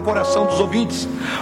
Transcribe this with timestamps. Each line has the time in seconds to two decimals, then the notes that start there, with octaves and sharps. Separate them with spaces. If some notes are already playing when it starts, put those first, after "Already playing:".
Already playing: F2
0.13 F3 C#4
0.51 F2
0.88 C4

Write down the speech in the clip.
coração dos ouvintes